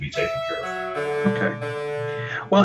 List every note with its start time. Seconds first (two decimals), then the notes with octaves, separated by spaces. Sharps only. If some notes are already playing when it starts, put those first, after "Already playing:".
0.14 E5
0.62 F#3
0.95 D3
1.61 D3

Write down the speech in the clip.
be taken care of. Okay. Well,